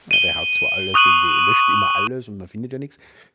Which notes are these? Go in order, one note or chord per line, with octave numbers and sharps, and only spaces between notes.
D#7 G7
C#6 D#6 F#6 D#7 F#7